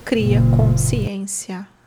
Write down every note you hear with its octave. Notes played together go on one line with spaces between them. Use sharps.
F#1 A#2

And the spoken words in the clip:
cria consciência.